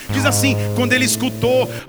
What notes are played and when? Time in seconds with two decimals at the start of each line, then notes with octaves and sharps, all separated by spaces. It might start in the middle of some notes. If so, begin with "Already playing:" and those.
0.09 G#2
0.89 A2
1.43 A#2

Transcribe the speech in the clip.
diz assim: quando ele escutou